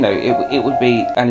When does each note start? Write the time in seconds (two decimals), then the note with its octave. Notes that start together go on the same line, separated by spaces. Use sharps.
0.09 C#5
0.29 F5
0.50 F#5
0.71 F5
0.98 E5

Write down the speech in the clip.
know it it would be an